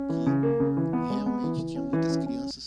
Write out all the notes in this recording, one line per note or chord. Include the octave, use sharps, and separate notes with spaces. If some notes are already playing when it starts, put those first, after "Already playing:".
Already playing: C#4
E3
C#3
A#3
C#3
E3
B3
G#3
B3
E3
E3
C#4
E3
C#4
C#4